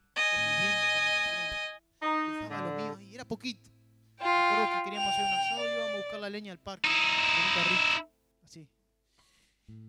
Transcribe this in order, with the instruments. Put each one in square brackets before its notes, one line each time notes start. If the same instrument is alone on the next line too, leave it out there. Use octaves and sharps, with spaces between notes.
[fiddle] D#5 G#5
[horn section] D#4
D3
[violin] F4 G5
G5 F7
D5
[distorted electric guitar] D#4 E4